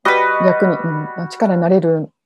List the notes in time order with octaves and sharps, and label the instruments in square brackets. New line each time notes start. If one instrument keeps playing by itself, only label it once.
[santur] G3 F#4 [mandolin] B4 D#5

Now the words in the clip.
役に、うん、力になれる